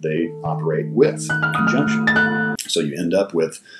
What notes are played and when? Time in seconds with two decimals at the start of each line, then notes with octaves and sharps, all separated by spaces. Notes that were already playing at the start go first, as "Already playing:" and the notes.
Already playing: D#3
0.17 A4
0.45 D#3
0.73 A3
1.02 D#4
1.30 D#3 F#6
1.43 F6
1.55 A3 D#6
1.67 F6
1.87 A3
2.07 A6
2.15 A4 F#6